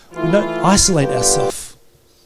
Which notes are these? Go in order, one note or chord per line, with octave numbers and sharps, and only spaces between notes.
E3 A3 E4 F4
D3 G3 B3 F4 G4 B4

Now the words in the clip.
We don't isolate ourselves.